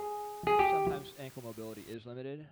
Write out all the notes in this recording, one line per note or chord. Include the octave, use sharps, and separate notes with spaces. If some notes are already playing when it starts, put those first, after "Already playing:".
Already playing: G#4
G#4
G4